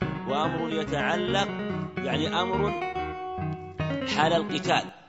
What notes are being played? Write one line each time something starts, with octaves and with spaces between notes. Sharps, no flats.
C2 C3 D#3 F#3
F#3
G#3
C2 C3 D#3 C4
A#3
G#3
C#2 C#3
G#3
G#3
C#2 C#3 A#3
G#3
F#3
G#3
F#2 D#3 F#3
F#3
F#2 D#3 A#3
G#3
A#3
D#2 D#3 A#3
F4
F#4
D#2 D#3 F#4
F#2 D#3
F#2 D#3 D#4
C#4
C4
G#3
C2 C3 D#3 F#3
G#3
F#3
C3 D#3 F#3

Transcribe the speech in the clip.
وأمر يتعلق يعني أمر حال القتال